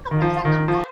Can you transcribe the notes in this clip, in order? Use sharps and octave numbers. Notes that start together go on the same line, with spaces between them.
D#3
F3
D#3
F3